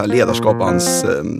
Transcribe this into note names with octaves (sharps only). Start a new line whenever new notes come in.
A#3
A#2
A#2
F3
C4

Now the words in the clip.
här, ledarskap och hans, eh,